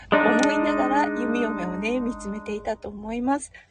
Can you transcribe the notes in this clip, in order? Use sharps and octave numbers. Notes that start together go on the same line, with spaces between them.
G#3 D4 D#4